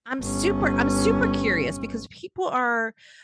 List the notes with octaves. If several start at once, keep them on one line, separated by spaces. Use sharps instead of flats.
G1 C#4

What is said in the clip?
I'm super I'm super curious because people are